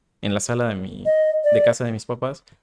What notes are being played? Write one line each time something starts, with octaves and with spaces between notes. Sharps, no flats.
D#5
D5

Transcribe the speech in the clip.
en la sala de mi, de casa de mis papás,